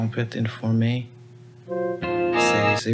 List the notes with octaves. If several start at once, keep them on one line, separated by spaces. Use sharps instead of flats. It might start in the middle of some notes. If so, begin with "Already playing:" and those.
F#3 F4 C5
F2 G#2 F3 F4 C5
A#3 D#5 G#5 E6